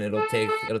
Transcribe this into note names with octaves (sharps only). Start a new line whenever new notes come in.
A4
A4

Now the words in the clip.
It'll take it'll